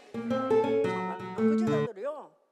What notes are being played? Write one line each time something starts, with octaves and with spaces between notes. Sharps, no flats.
A#3
C4
A4
C#4
F#3
F#3
A3
D3